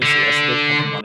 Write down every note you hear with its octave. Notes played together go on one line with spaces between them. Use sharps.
D3